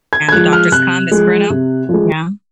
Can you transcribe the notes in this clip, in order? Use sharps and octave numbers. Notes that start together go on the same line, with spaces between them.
G#6
G#6
F3 G#3 F#6
F6
C3 F#6
F3 G#3
C3
F3 G#3